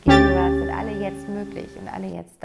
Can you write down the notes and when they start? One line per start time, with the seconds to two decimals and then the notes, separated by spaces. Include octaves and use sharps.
0.07 D2 C#4 G4 A6